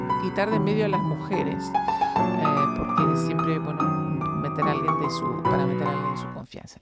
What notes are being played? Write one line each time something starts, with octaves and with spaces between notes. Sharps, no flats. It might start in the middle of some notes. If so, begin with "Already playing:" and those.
Already playing: C#2 B2 F#3
B5
F1 D#2 D#3 F#3 B5
B5
C#2 C#3 F#3 A5
G#5
A5
G#5
A#1 A#2 F#3 A5
D#6
D6
D6
E2 C3 E3 D#6
D#6
G#1 F#2 D#3 F#3 D#6
D6
E2 C3 E3 C#6
D6
C#6
C6
B1 B2 F#3 B5
C6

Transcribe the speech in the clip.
quitar de en medio a las mujeres, eh, porque siempre, bueno, meter a alguien de su, para meter a alguien de su confianza.